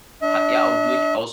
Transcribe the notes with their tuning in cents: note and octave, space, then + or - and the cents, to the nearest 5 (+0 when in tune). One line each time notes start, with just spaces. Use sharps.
D4 -5 E5 -45